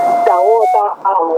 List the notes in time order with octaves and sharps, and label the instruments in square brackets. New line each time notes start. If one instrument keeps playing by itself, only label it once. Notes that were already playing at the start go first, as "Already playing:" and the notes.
Already playing: [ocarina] F5
F#5